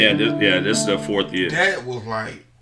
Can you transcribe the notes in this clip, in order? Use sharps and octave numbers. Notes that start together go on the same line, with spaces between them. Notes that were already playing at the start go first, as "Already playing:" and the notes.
D3
E4
D3
D3
A3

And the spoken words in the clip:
Yeah, this, yeah, this is the fourth year. That was like,